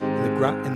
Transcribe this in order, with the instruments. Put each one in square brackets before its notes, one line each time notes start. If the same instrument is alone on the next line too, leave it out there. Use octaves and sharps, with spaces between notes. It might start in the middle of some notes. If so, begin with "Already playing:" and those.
Already playing: [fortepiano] G#2 D#3 G#3 C4 G4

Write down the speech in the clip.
in the, in